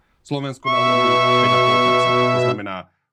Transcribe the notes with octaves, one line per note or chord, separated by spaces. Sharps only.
B2 E5 C#6